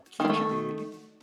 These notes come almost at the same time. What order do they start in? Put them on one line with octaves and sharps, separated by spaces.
D#3 A#3 A3